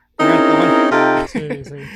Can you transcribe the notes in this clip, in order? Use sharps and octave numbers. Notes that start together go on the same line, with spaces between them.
C4 C#4 D#4 E4 G#4 A#4
C3 D#4 F4 A4 G5